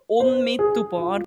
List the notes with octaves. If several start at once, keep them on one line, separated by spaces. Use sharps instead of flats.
C5
G#4
F4